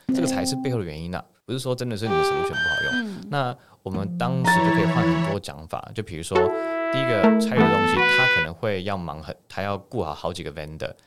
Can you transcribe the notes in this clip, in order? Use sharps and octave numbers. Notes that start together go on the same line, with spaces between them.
C4
G4
G6
F3
E3 E4 C#5 A#5 A6
E4 F#4 A4
A3 A#4
E3 A3 B3 A4
F#4 B4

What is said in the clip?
这个才是背后的原因呢、啊？不是说真的是你的 solution 不好用。嗯，那我们当时就可以换很多讲法，就比如说。第一个参与的东西，他可能会要忙很，他要顾好好几个 vendor。